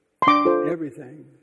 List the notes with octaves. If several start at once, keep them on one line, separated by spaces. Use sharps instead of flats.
C6
D4 D6
F4 A4 C5